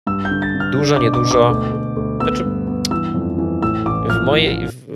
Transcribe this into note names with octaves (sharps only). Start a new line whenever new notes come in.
G2 E6
G6
D3
A6
D3
F6
D4
D6
B2
D6
B2
D6
D2
D2
D2
B3 E6
G2
B3
E3 E6
F2
E3
A2 E6
A1 D6
F3 F6
A1